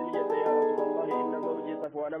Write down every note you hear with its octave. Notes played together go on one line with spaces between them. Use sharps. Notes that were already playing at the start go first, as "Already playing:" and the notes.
Already playing: B3 D#4
G3 G#4
A4
B3 D#4 A4
G#4
G3 G#4
B3 D#4
G3